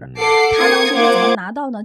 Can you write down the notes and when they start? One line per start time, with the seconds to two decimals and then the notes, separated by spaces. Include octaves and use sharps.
0.17 A4 F#5 D6 C7
0.56 A#3 C4 D#6 G#6 C#7
0.92 A#3 F4 C5 F#5 D6 G#6